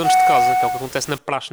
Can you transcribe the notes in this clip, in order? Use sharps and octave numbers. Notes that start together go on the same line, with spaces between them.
F#5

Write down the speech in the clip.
anos de casa, que é o que acontece na praxe,